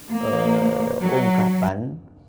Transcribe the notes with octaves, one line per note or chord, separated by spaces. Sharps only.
A#3
F#3